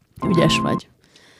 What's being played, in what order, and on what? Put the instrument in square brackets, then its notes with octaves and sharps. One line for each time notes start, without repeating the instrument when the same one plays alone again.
[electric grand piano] C3 E3 A3 [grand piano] C6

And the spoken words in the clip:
ügyes vagy.